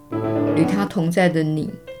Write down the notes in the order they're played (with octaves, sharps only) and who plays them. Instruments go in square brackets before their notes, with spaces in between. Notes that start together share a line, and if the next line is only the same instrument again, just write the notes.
[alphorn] A2 [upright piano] E4
[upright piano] E4
D4
C#4
B3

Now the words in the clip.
与他同在的你，